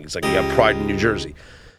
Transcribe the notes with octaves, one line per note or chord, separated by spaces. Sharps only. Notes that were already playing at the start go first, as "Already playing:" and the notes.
C#2 G4 D#5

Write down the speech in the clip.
It's like you have pride in New Jersey.